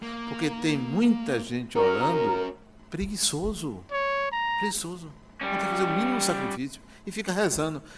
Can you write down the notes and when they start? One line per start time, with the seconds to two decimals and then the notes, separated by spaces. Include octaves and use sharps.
0.02 A#3
1.76 C#4 F#4 A#4
3.91 C#5
4.31 A#5
5.41 G3 C#4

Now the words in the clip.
Porque tem muita gente orando preguiçoso. Preguiçoso. Não quer fazer o mínimo sacrifício e fica rezando.